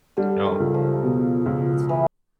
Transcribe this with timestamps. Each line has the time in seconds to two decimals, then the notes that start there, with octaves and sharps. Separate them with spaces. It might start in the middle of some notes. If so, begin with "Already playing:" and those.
0.17 D3 G3
0.46 D#3
0.60 C#2
0.74 F3
1.03 B2
1.46 C#2
1.89 E3